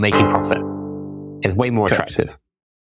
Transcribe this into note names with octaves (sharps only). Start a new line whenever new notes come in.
G1 G2 D3 G#4 C5